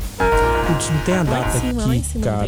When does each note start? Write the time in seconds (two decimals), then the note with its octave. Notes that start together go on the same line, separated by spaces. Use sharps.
0.20 F#2 A#4
0.32 G#2
0.43 A#2
0.55 G#2
0.66 G#2
1.11 G#2
1.27 B2
1.43 G#2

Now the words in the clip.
Putz, não tem a Lá data em cima, aqui, lá em cima, cara.